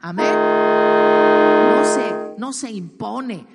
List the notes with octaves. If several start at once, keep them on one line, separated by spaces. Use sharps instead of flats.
D#3 A3 D#4 F4 G#4